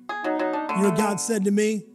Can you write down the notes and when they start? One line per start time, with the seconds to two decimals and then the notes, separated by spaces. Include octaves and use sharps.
0.09 G#4
0.24 F#3 D#4
0.39 F#3
0.53 D4
0.69 D3 A3
0.84 D3
0.99 D3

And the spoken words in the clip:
You know God said to me?